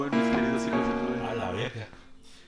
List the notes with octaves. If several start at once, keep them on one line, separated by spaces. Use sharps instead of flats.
A#2 A#3 E4
B2 A#3 C#4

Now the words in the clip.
ven mis queridos hijos de Freud? A la verga.